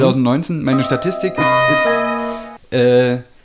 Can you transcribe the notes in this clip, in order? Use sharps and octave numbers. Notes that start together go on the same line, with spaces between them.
C4 D#5 E5
C3 B4 D#5 F5 C#6
A#3 E5 G#5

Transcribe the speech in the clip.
2019. Meine Statistik ist ist äh,